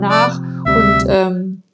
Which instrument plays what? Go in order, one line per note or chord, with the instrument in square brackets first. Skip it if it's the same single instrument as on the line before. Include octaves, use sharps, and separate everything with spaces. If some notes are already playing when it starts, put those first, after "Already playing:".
Already playing: [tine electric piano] C3 F3 C4
[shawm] D5
[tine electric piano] D2 C3 G3 [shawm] E5